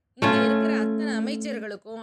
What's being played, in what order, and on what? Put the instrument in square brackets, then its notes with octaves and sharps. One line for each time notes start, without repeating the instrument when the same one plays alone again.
[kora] A3 C#4 F4